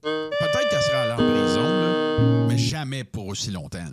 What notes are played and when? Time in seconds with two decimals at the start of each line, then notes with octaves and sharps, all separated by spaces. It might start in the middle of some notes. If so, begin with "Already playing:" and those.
0.05 D#3
0.32 D5
1.18 D#3 B3 G#4
2.18 A#2 C#4